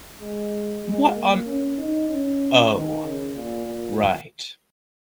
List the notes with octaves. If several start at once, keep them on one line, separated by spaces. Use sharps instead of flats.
G#3
G#3
A#3
C#4
D#4
C#4
D#3
C#3
A#2
A#2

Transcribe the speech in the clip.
What on? Oh, right.